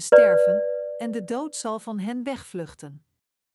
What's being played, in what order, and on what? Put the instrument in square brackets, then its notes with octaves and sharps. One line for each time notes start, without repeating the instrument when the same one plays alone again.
[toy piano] B4 D5